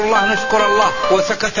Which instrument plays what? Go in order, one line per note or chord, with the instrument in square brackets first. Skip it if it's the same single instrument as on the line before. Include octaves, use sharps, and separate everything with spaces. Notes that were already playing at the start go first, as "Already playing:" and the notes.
[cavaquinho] G5
C5
C5
C6
D5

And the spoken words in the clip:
الله نشكر الله. وسكت